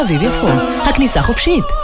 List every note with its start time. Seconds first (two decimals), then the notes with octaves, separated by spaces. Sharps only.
0.24 E3
0.47 B3 C4 E4 F4
0.80 D#5 A#5
1.24 G#6